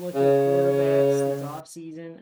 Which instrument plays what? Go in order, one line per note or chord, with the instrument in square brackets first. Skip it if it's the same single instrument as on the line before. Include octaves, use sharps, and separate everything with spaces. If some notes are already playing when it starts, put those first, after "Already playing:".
[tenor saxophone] C#3 [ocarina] C#5